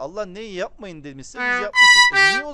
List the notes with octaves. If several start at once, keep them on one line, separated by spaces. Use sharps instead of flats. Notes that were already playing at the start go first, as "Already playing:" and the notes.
B3
B5
G4